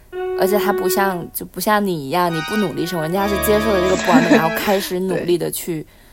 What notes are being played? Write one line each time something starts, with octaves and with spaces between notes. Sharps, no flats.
F#4
F#5 G5 A#5 D#6
F#4
D2 E4 C#5 D#5 D6
A3 E5 G5 G#5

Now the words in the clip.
而且他不像，就不像你一样，你不努力生活，人家是接受了这个不完美， 然后开始努力的去，